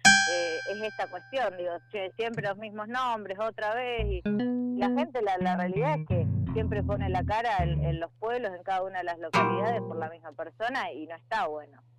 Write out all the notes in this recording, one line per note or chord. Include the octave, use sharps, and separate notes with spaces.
G5 G#5
A#1
G#3
B3
B3
F#3
D#3
G2 B2 D#3 F#3
E1 F2
D2 D3 E3
A#2 F#3 G3 A#3 C5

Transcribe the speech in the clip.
eh, es esta cuestión, digo, siempre los mismos nombres, otra vez, y, mm. la gente, la, la realidad es que siempre pone la cara en los pueblos, en cada una de las localidades por la misma persona y no está bueno.